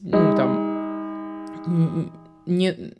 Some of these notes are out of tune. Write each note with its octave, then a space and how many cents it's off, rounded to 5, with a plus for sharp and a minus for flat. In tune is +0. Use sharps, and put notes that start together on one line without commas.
G#3 -45 D#4 +30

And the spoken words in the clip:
ну, там, нет,